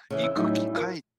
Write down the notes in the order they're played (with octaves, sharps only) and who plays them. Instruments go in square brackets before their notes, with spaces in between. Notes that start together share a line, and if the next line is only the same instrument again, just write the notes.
[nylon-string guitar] C#3 E3
[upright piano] E6
[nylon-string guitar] A2 G3 C#4 [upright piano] F#3 D#4 E4
[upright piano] F4 A#4